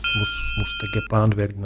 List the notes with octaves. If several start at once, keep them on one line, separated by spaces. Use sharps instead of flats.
F6 D#7 E7 G7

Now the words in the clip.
muss, musste geplant werden.